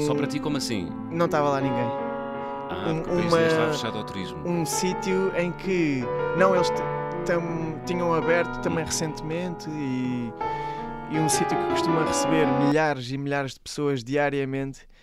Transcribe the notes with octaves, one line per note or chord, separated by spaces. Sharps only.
A2 C4
A3
A2
F#3
C#3 C#4
A#3
C#3
F#3
D3 D4
B3
D3
F#3
D3 G#4
A4
A3 A#4
A#4
D3
F#3
D3 B4
A#4
A3 B4
A4
D3
F3
B2
B3
B2 A#4
G#3
C#3
G#3
C#3
E3
D3 A4
A#3
D3 G#4
G4
G3 F4
E4
B3 D4
C#4
G#3 C4
B3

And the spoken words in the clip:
Só para ti, como assim? Não estava lá ninguém. Ah, um, porque o país uma, estava fechado ao turismo. Um sítio em que, não, eles tam, tinham aberto também hum. recentemente e, e um sítio que costuma receber milhares e milhares de pessoas diariamente,